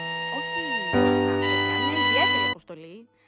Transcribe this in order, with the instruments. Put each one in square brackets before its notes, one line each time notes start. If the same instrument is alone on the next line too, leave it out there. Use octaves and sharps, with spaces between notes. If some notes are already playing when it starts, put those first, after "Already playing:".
Already playing: [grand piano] E3 [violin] A#5
[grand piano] G2 G3 B3
[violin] B5
B5